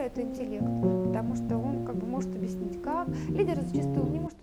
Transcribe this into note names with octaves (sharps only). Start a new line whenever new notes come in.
C4
C4
A#2
F#3
A#2
A#2
A#2
F4
F#3
F#3
F#3
F4
C4
D#2
D#2
F3
C#3
D#2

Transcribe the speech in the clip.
это интеллект, потому что он как бы может объяснить как. Лидер зачастую он не может